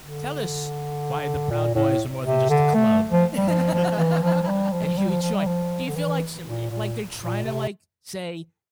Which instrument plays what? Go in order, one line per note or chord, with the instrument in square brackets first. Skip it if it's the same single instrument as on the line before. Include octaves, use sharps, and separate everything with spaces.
[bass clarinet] D3
A#2
A2
C3
D3
A3
F3
G3
F3
F3
E3
F3
F3
G3
F3
G3
F3
F3
G3
F3
D3
E3
A#2
A#2
A#2
C3